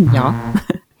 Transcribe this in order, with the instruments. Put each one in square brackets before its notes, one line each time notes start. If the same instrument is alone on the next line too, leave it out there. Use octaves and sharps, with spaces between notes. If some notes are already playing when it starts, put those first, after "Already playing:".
[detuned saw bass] A#2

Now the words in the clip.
me diras.